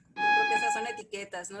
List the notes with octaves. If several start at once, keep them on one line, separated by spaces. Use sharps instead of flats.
G#5